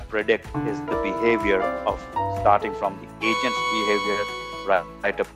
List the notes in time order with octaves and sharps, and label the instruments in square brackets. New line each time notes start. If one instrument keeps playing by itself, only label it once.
[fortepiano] D3
[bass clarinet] E4 [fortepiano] A#4 D5
[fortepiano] C4 D5 F5
[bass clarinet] G2 [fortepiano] A#5
[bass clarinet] A4
[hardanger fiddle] B4 C#6